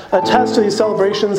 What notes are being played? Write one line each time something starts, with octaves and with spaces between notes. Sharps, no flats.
A5
A2 E3 A3 C4 G5
B5
C6